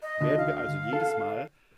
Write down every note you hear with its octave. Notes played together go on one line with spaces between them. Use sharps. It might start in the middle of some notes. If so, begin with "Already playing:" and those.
D#5
D2 D3
F5
A4